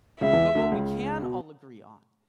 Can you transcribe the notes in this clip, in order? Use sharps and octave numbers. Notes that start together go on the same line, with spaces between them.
C#2 C#3 E5
E2 E3
D2 D3
C#2 C#3
B2